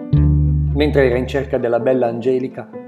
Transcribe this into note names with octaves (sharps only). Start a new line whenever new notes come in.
D2 D3